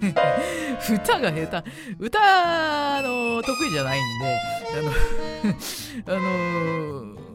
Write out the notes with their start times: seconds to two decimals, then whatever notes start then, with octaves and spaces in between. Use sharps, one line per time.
0.16 B4 C5 D5 D#5 F5
2.96 E7
3.44 D#6
3.89 B5
4.23 F5
4.64 A#4
5.18 D#4
6.15 B4 C5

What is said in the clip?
歌が下手。歌の得意じゃないんであのあの